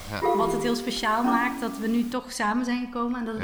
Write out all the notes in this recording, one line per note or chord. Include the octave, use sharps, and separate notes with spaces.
F4 G4 A4 F5
C#4 E4 D6